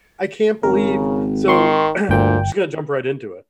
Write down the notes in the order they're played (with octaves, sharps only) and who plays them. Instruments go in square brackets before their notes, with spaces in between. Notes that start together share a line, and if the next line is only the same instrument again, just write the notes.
[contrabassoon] G#1 [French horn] C#3 [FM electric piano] A#4
[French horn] D#3 [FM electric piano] C6 C#6
[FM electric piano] G1 G5 [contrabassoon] D2 [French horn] A#2